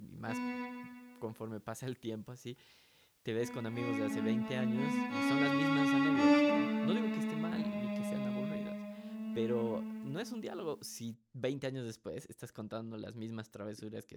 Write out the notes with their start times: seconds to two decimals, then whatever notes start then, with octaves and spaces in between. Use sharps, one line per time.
0.26 B3
3.38 B3
3.73 C#4
4.08 A3
4.42 A3
4.77 B3
5.12 C#4
6.16 D4
6.52 A3
7.55 G#3
8.94 A3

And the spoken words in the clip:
Y más conforme pasa el tiempo así, te ves con amigos de hace 20 años y son las mismas anécdotas, ¿no? No digo que esté mal ni que sean aburridas, pero no es un diálogo si 20 años después estás contando las mismas travesuras que